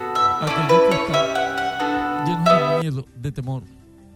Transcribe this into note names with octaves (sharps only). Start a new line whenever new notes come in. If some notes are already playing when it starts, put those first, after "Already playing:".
Already playing: B3 F#4 A4
E5
A3 C#4 E4 D5
B4
C#5
C#4 G4 E5
F#5
F#5
B3 D4 F#4 A4
B3 E4 G4 E5